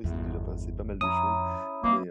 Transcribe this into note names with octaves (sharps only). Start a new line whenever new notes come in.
G1 E2
F2 C#4 E4 A#5 D#6
A#3 C4 B4 D#5